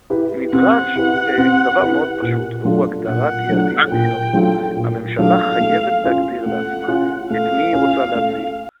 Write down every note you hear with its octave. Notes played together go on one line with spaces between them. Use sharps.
E4 G4 B4
C4 F#5
E4 G4 B4
C4
E4 G4 B4
A#2
F#3 A3 D4 F4
A#2 F#5
F#3 A3 D4 F4
A#2 G5
F#3 A3 D4 F4
A#2
F#3 A3 D4 F4 F5
A3
C#4 F4
A3 F#5
C#4 F4
A3 F5
C#4 F4
A3